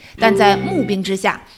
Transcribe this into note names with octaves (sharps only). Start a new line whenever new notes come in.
C2 G4
F#5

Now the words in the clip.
但在募兵之下，